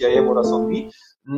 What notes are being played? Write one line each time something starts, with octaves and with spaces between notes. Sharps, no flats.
A4
A3 G4
A3 F4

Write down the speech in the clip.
ja jemu, raz on mi.